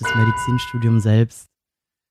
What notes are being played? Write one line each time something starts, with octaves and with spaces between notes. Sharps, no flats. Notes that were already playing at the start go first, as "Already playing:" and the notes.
B5 F#6 C7 F7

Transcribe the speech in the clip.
das Medizinstudium selbst